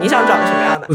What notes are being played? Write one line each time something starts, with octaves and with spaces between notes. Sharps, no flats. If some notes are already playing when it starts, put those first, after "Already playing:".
Already playing: A3 D4 G4
B4
C#5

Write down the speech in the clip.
你想找个什么样的不？